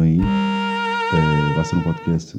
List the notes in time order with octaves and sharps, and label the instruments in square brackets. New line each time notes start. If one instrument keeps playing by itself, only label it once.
[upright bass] G3 [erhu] A#4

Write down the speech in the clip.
aí. Uh, vai ser um podcast